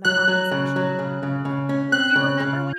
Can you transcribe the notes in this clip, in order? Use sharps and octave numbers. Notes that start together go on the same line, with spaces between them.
F#3 F#6
F#3
C#3
F#3
C#3
C#3
C#3
C#4
C4 F#6
C#3
C#3